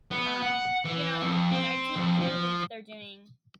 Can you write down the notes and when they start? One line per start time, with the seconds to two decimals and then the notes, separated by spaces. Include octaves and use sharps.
0.11 B3
0.42 F#5
0.85 E3
1.22 F2
1.51 C4
1.96 F2
2.21 F3